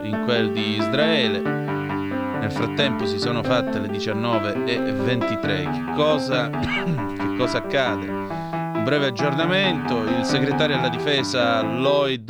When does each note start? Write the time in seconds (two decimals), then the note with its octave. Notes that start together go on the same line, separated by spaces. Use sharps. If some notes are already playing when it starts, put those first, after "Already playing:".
Already playing: D4
0.13 A3
0.35 G4
0.57 A2
0.79 E4
1.01 A3
1.23 G4
1.45 D3
1.68 G2
1.89 G2
2.11 C4
2.34 D3
2.56 G2
2.78 A3
3.00 G4
3.22 D3
3.45 C4
3.67 A3
3.89 G4
4.11 G3
4.33 E4
4.55 C3
4.77 C4
4.99 G3
5.21 E4
5.43 D3
5.66 E2
5.87 E2
6.10 C4
6.31 D3
6.53 E2
6.76 G3
6.98 G2
7.20 G2
7.42 E4
7.64 G3
7.86 G2
8.08 G3
8.30 E3
8.53 E3
8.75 E4
8.97 G3
9.19 E3
9.41 D3
9.63 E2
9.85 E2
10.07 C4
10.29 D3
10.51 E2
10.74 E3
10.95 G4
11.18 G2
11.40 C4
11.62 E3
11.84 G4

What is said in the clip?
in quel di Israele. Nel frattempo si sono fatte le 19.23. Che cosa, che cosa accade? Un breve aggiornamento. Il segretario alla difesa Lloyd